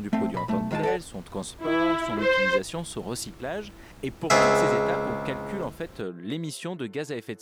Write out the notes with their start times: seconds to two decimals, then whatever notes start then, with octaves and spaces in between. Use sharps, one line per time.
0.13 A3 C4
0.34 A#2 B5
0.48 B1 A3
0.71 G#2 D#3 G#3 F4 A5
0.83 A4 D5 F#5
1.62 E4
2.18 C5
4.30 C#2 C4 G#4 E5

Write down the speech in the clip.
du produit en tant que tel, son transport, son utilisation, son recyclage. Et pour toutes ces étapes, on calcule en fait l'émission de gaz à effet de